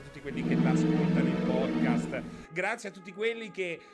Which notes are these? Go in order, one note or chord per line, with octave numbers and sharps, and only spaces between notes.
E3 F#3 A#3 B3 D#4 A4